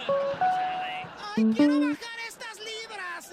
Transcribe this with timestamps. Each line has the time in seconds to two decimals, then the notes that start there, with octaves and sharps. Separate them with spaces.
0.09 C#5
0.41 F#5
1.37 A3
1.59 D4